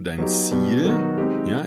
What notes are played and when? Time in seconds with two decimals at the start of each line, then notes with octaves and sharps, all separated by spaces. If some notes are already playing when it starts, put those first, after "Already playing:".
0.18 F#3 B3 D#4 G4
0.51 B2 G3 B3 D4 G4
0.85 D#3 F#3 B3 D#4 F#4
1.18 G#3 C4 D#4 G4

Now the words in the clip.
dein Ziel, ja,